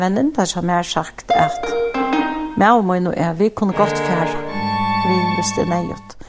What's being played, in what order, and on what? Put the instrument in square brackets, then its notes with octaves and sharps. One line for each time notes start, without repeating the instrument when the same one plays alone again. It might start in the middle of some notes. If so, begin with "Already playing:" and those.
[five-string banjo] F5
A#4
C4
D#4
[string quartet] D3 G#3 A#3
G#2 G3 A5 C#6 A6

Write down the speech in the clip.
venninne som er sagt at med og min og jeg, vi kunne godt fære vi hvis det er nøyot.